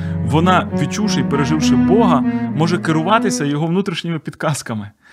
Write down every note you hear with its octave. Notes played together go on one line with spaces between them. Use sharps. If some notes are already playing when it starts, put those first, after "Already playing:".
Already playing: F#2 C#3 E3
G#3
F#3
E2 D#3 F#3
A#3
B3
A#2 A#3
G#3
A#3
B3